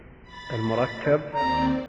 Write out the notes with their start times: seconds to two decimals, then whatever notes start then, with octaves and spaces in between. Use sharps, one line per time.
0.23 B5 A6
1.35 D#2 C4 D5 A#5